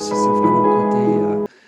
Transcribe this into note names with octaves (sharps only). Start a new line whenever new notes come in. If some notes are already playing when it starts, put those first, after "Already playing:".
Already playing: G#2 G#3 G#4 B4 G#5
G#2 B4 B5
E3 B4 B5
G#4 G#5
G#3
E3